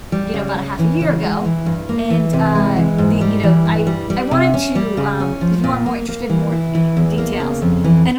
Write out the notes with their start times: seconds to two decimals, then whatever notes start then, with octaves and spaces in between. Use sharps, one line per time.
0.12 G3
0.34 C#3
0.56 C#4
0.79 E3
1.01 C#3
1.23 G#3
1.45 E3
1.66 G2
1.89 A#3
2.10 E3
2.33 C3
2.55 G#3
2.77 E3
2.98 G#2
3.21 G3
3.43 E3
3.66 G2
3.87 G3
4.10 G3
4.31 C3
4.54 C#4
4.75 G3
4.97 C#3
5.20 C#4
5.41 F3
5.64 A#2
5.86 A#3
6.08 A#3
6.30 E3
6.52 E4
6.75 E3
6.97 E2
7.18 A#3
7.40 C#3
7.62 F2
7.84 E3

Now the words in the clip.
you know, about a half a year ago. And uh, the, you know, I I wanted to, um, if you are more interested in more uh, details. And